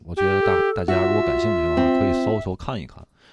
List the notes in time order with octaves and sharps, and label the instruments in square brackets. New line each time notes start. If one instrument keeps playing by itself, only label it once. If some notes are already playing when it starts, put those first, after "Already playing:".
[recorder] G4
[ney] A4
[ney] F4 [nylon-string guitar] F#4 [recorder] E5
[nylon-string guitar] C4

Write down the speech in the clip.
我觉得大大家如果感兴趣的话，可以搜一搜看一看，